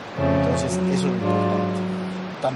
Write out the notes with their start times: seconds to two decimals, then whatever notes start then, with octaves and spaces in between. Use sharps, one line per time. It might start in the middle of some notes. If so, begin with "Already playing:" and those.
0.16 F2 C#3 F3 A3 C#4
0.69 F#3
1.21 G#2 F#3 G#3 D4 F4